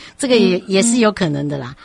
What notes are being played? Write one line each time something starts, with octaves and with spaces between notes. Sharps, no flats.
A#3
A#3